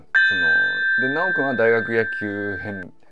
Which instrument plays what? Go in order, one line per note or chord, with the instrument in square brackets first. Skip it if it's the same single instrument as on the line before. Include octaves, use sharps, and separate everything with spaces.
[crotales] G6 A6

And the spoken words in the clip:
そので直君は大学野球編